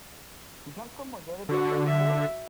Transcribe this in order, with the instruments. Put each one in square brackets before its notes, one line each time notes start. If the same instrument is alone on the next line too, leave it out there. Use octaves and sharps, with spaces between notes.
[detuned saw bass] D3 [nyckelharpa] F#4
[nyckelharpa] E5